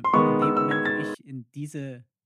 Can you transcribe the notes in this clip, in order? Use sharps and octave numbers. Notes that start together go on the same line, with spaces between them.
C6
D#3 G#3 B3 C#6
E6
E6
G#6
A6